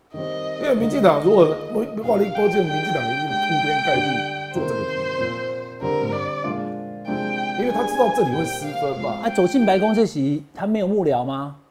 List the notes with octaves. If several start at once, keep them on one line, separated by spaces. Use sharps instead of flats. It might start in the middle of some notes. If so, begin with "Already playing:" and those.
D#3 G3 C4 D#5
D3 G#3 D#4 D#5
D#3 A#3 F4 G#4
A#2 G3 D4 F5
G5
G3 D4 G#4 G5
G#3 D4 G4 G5
D3 G3 D4 G4
C3 D#3 A#3 C5
A#2 F3 C4
D3 G3 C4 A#4
D5
A#2 F3 G#3 D4 F4
C3 F3 G#3 D4 G5
G3 D4 G#4 G#5
A#2 G3 C4 G4 G5
F5
F3 G#3 C4 F4 G#4 F5
G5
F3 A#3 D#4 G4 G5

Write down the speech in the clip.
因为民进党如果瓦力波进民进党一定铺天盖地做这个题目，嗯，因为他知道这里会失分嘛。啊，走进白宫这席他没有幕僚吗？